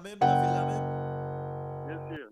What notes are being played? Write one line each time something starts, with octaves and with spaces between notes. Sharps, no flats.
F#1 F#5 G5